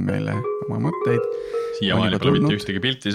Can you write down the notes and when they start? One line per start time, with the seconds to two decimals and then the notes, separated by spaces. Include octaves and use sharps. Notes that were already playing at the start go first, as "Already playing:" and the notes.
0.09 B4
0.33 F#4
0.44 G#4
0.84 F4
0.93 F#4
1.01 G#4
1.09 A#4
1.17 B4
1.54 A#4
2.25 G#4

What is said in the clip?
meile oma mõtteid. siiamaani pole mitte ühtegi pilti